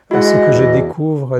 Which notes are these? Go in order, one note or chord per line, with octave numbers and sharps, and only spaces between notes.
G#3 E4 F#4 G#4 D#5 F#5
E2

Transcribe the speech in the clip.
ce que je découvre